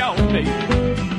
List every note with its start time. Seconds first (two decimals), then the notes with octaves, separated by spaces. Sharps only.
0.19 G#3
0.47 G#4
0.69 B3